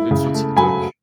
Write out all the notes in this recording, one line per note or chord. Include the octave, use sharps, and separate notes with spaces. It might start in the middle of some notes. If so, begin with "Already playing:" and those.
Already playing: E4
C#3
A3
F#3 G#5 B5